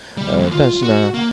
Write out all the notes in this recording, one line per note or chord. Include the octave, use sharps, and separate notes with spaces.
G3
D#2
F4
F#4
A#3